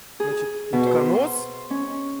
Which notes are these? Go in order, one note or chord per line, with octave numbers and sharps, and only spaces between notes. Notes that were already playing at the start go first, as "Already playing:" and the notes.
G#4
B2
C5
C6
C#4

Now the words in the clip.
Значит, утконос.